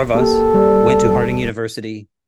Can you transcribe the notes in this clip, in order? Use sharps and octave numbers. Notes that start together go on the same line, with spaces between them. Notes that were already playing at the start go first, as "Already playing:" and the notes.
A#3 F#4 G4 A4
G3 C5